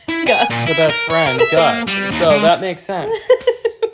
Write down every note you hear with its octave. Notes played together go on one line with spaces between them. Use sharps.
E4
G#5
A#2
E4
A#4
C#5
A#4
E5
A#3
G3
D#2
G#3